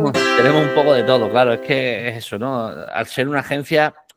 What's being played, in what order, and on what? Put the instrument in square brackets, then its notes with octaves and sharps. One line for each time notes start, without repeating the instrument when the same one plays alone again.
[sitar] C4 E4 G4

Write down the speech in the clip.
tenemos, un poco de todo, claro, es que es eso, ¿no? Al ser una agencia,